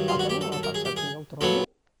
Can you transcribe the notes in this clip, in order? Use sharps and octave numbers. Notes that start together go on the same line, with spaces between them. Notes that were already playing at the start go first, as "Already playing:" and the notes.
Already playing: G2 D#3 F#3
F4
F#4
G4
A4
A4
A#4
G#4
G4
G#4
A#2 F#3 B3 A4